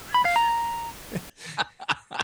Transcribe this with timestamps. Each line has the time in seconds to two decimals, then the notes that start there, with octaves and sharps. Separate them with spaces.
0.14 B5
0.25 F5
0.36 A#5